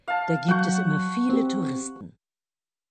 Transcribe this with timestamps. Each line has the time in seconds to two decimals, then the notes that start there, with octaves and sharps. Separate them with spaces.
0.08 F5 A5
0.48 F#3 F#5 C#6 G6
1.29 C4 G4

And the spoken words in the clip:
da gibt es immer viele Touristen.